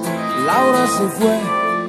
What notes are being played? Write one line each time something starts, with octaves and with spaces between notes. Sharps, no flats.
D#5
D5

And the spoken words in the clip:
Laura se fue,